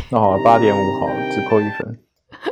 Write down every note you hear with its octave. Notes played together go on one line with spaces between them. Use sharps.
C3 D#3 G3 D4 A#5
G5
A5